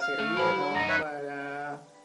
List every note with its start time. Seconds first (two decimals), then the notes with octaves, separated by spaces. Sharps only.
0.01 F5
0.20 A3
0.37 A2 E3 F3 E4 B5
0.57 D3
0.75 F#2 D#4 A#5
0.89 B4 C#5 E5